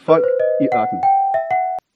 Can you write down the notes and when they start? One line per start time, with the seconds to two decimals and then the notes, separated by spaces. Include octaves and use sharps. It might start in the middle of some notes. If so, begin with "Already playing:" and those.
0.08 B4
0.24 C5
0.40 D#5
0.72 F#5
1.03 G5
1.34 E5
1.51 F#5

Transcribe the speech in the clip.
folk i ørkenen.